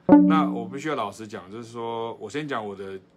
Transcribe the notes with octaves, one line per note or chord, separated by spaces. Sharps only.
F#3 D4